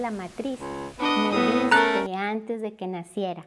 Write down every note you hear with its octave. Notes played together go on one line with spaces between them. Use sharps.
C#2
B3 D4 D#5
A2 B3 D#6
A3 C#4 A#4 A#5 F#6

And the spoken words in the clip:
la matriz. Me viste antes de que naciera.